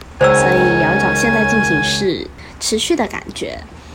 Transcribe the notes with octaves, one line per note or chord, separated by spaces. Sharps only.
C#2 D#3 F#3 C#4 C5 D5 G#5 E6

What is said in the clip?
所以有一种现在进行式持续的感觉。